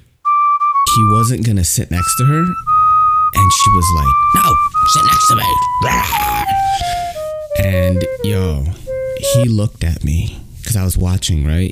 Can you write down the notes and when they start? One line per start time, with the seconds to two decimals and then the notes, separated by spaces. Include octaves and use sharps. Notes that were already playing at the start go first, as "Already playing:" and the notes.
0.25 D6
0.60 D6
0.74 C#6
0.87 D6
1.98 E6
2.66 D#6
3.36 C#6
3.59 C#6
3.81 C6
4.04 D6
4.74 D#6
5.42 B5
6.11 A#5
6.15 G#5
6.45 G5
6.80 F5
7.14 D#5
7.50 D5
7.72 C#5
7.94 C5
8.18 B4
8.22 A#4
8.87 C5
9.22 C#5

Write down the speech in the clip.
he wasn't gonna sit next to her. And she was like, No, sit next to me. And yo, he looked at me because I was watching, right?